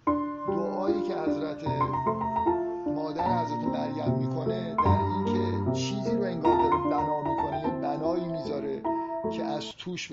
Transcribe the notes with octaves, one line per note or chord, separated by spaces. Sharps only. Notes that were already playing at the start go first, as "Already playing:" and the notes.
D4 C6
G3
F4
D4
C3 A#5
C6
A#5
A3 C6
A#5
A#5
F4 A5
D4
A5
A#2 A#5
C4
C3
A3
C6
G2 A#5
A#3
C3
A#3
F4 A#5
A5
A#5
C6
D4
A#5
E4 A#5
A5
G5
C4 A5
E4
A3
E4 A#5
A3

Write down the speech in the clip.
دعایی که حضرت مادر حضرت مریم می‌کنه در اینکه چیزی رو انگار داره بنا می‌کنه یه بنایی می‌ذاره که از توش